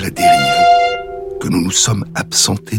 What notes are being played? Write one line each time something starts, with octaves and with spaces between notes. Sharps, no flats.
F5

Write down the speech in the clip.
la dérive, que nous nous sommes absentés